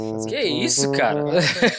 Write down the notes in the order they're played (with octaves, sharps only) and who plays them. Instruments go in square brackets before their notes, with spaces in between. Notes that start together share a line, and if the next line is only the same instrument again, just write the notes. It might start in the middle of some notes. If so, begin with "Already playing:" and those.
Already playing: [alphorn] A2
B2
C#3
D3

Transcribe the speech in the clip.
Fazer que tudo. isso, cara?